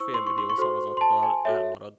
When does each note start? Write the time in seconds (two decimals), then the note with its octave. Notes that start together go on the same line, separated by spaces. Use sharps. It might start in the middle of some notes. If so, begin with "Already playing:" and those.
Already playing: E4 C5 C#6 E6
0.14 C6
0.27 C#6
0.38 C6
0.50 C#6
0.57 F#4 A4 C5 C6
0.97 C6
1.01 A5
1.23 G#5
1.45 F#4 A4 C#5 E5